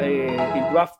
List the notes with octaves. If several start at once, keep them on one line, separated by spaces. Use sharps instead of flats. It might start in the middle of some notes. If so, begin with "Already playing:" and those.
Already playing: F#2 E3 G#3
A#5
E5 G#5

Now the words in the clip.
ils doivent